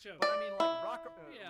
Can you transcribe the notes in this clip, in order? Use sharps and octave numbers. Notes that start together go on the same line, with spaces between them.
D5
E4